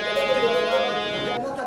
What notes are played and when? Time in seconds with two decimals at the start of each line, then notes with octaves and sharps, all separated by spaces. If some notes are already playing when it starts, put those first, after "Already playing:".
Already playing: G#3
0.16 C#5
0.28 C5
0.41 A#4
0.53 B4
0.72 C5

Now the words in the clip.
جنة مرا نابا جنة